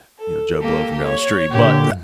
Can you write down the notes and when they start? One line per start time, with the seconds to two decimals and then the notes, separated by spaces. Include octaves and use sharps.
0.18 A4
0.60 A#3 G4 A4
1.04 C#5
1.50 A#2 D3 G4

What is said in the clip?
you know Joe Blow from down the street. But Mhm.